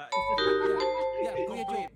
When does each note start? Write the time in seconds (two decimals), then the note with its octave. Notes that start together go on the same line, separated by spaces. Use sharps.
0.12 C#5 A5 B5
0.38 D#4 F#4 G4 A#4
0.80 C5 A5
1.57 G5